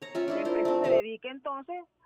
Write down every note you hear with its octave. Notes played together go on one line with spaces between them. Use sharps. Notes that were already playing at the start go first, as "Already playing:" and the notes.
C#5 A#5
C#4 F4 E5
D4 E4 F4
E4 A#4 C5
A3 C4
C3 F3 A3 C5